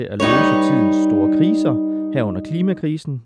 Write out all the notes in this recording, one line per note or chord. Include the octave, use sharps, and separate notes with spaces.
G3 D#4 B4 C#5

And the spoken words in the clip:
at løse tidens store kriser, herunder klimakrisen,